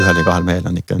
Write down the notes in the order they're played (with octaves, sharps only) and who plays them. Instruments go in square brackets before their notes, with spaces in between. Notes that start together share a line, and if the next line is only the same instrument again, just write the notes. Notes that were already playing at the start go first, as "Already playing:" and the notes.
Already playing: [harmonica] C5